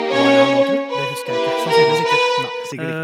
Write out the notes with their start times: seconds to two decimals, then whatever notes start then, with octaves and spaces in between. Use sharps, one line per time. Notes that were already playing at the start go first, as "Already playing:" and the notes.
Already playing: A#3 D#4 G4
0.10 C#4 C#5
0.89 B4
1.27 A#3 E4 G4 B4
1.66 A#4
2.06 B4